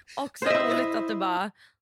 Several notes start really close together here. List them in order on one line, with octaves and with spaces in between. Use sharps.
C5 D#5 E5 E4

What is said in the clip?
Också Nej, roligt att du bara